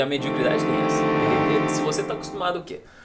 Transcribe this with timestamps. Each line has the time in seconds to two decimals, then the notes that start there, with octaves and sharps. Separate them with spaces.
0.17 D3 D#3 F3 A3 C4 G4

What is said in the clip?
o- a mediocridade tem essa. Ele, É. eh, se você tá acostumado o quê?